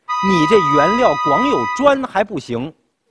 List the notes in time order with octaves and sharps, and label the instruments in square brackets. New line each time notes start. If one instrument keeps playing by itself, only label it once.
[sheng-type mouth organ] B5 D#6